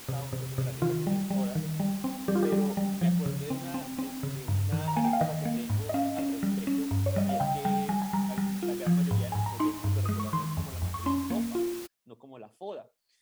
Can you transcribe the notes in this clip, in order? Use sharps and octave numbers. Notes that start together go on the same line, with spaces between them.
C3
C3
C3
D#3 F4
G3
G3
D#3
G3
C4
G3 G4
F4
G4
G3
G3
F3
C#3
C4
C4
C4
C#3
G2
D#3
A#5
A#3 G#5
G5
F5
D#3 D#5
A#3
G#2
D#5
C#4 F5
C#4
G3
C#4
G2
C#5
G3 D#5
F5
C#3 G5
G3 G5
G3 G#5
G#5
G3 A#5
G3
F4
F3
G#2
G#2 G#5
A#5
D#4 C6
G2
G#3 D#6
C#6
D#3 C6
F2
F2
C#6
C#4 C6
A#3
F4